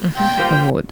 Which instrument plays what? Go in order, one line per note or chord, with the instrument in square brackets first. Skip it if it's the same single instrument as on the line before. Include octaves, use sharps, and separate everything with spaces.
[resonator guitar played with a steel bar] A#2 [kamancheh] G5
[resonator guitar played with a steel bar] G3 A#3 F4 C5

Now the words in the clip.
Uh-huh. Вот.